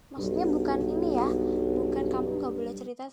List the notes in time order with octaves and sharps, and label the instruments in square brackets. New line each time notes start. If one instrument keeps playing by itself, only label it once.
[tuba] B1 [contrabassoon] G2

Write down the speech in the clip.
maksudnya bukan ini ya bukan kamu nggak boleh cerita